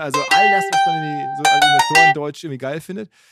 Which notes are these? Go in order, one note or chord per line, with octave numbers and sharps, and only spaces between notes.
C5
G4
G5
G5
F#5
A#5
G4